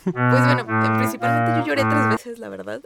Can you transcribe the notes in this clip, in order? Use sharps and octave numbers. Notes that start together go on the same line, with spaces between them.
B2 B3
A2 A3
A#2 A#3
A2 A3